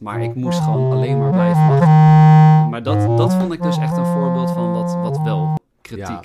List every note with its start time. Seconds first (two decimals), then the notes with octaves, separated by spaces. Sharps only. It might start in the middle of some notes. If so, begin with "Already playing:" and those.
0.12 A#2
0.44 F3
0.60 D#3
0.75 C3
1.07 C#3
1.32 F#3
1.39 F3
1.54 D#3
1.70 C#3
1.81 F3
1.86 D#3
2.86 G#2
3.08 A#2
3.28 F#3
3.60 F3
3.76 D#3
3.92 F3
4.55 F3
5.09 C#3
5.17 D#3